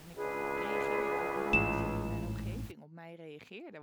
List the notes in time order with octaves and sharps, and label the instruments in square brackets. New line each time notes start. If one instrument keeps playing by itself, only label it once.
[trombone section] C#2 [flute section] D4 G#4 B4
[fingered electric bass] A1 G#2 E3 [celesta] E7